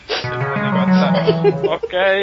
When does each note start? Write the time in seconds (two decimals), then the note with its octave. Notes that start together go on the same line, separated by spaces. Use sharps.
0.24 B2
0.41 C#3
0.56 G#3
0.72 F#3
0.88 F#3
1.03 E3
1.52 C#3